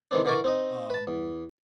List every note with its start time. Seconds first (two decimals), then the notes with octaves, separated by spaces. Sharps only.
0.11 D#3 E3 G#3 C4 D4
0.25 D3 E3 D4 A#4 D5 C#6
0.44 C4 D#4 D#5
0.90 B4 A5
1.07 E2